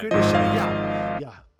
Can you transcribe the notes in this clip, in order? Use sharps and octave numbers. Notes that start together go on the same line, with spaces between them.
G#1 G#2 F3 D#5
F5